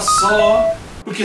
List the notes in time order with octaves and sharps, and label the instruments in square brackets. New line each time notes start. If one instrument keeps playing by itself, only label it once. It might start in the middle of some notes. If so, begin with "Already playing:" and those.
[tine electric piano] D#6
E6
F#6
E5